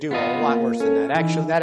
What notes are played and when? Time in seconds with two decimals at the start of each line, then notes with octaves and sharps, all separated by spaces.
0.11 B3 F4 D#5
0.41 A#3
0.80 C#4 A4
1.15 E3 D#4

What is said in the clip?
do a lot worse than that. Actually, that